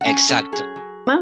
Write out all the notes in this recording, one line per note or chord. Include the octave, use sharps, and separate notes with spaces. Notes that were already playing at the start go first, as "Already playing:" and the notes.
F#5
C#4 G#5
C#4 A4
F#3 G#4
F#3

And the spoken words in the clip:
Exacto. Más